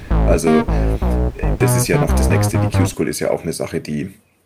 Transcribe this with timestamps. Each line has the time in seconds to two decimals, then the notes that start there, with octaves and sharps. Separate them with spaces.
0.11 A1
0.47 A#3
0.68 A1
1.02 B1
1.43 G#1
1.61 B2
1.94 D3
2.09 C2
2.30 G#2
2.54 G#2
2.74 G2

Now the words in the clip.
Also das ist ja noch das nächste. Die Q-School ist ja auch eine Sache, die,